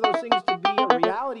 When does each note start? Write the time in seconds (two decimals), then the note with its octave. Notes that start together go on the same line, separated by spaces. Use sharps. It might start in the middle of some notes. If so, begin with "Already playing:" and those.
0.04 F#4
0.14 E4
0.32 F#4
0.48 F#4
0.65 G4
0.78 C4
0.90 B3
1.03 A3